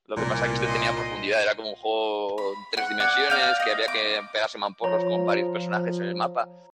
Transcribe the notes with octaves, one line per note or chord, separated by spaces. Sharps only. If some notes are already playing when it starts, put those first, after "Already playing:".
C2 A#2
D#5 C6
B5
F#5
D5 F#5 G#5
D5 F5 G6
D#5
D6
F3 C#5 A#5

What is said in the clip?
Lo que pasa que este tenía profundidad, era como un juego en tres dimensiones, que había que pegarse mamporros con varios personajes en el mapa.